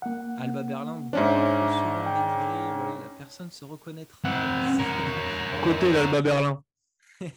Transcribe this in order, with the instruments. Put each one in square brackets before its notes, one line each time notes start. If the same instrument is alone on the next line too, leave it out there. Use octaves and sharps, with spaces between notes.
[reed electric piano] A#3 F#5
[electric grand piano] G#2 C#4 D4 [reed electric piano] C5 C#5 E5
[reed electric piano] G5
[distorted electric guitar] C4 F#5
A#4 C#5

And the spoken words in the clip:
Alba Berlin, beaucoup trop souvent dénigré. Voilà, la personne se reconnaîtra dans. Côté l'Alba Berlin.